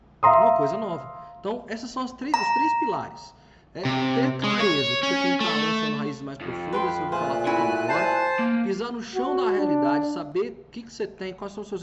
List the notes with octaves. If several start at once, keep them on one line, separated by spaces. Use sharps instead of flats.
E5 F5 A#5 C6 D#6
A#5
C3
G#3
C#5
C#4
A3
F2
B4 G5 C6
A#2 A3 G#4 C5 F5 F#6
E4 F#4 E5 G#5
C5 A5
A#3
F#4
D4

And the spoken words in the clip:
uma coisa nova. Então essas são três, os três pilares. É ter clareza que você tem que estar lançando raízes mais profundas, isso eu vou falar com calma agora. Pisar no chão da realidade, saber o que, que você tem, quais são os seus